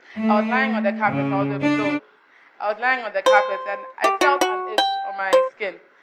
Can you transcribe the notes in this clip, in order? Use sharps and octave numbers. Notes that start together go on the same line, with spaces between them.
A3
C#3
D4
C5
G4
F#4
F#4
G5
C5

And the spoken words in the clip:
I was lying on the carpet. I was a floor. I was lying on the carpet, and I felt an itch on my skin.